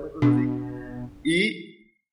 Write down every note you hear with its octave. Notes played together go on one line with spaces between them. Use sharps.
B2 D4